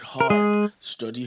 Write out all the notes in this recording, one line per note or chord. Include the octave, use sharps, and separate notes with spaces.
A#4
G#3 G#4